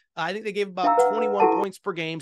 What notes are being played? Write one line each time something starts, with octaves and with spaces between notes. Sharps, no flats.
D4 E5 F5 G5 A#5 E6
B4 F#5
E4 G4 A4 F#5 A5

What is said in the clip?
I think they gave about 21 points per game.